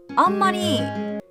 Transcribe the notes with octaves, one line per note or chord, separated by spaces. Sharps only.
C#4
G#3
G#3
G#2
C#4
G#3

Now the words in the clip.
あんまり